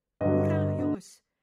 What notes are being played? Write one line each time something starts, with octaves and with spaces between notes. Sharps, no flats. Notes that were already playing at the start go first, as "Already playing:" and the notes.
G2 D3 F#3 D#5
D3